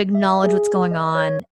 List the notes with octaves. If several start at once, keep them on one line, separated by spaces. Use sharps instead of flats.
E5
G#4
D#5
C#5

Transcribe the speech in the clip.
acknowledge what's going on